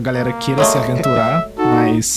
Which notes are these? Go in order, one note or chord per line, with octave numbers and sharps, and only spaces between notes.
A#3
F#3 G#3 A3
E5
D#4 F#4 A4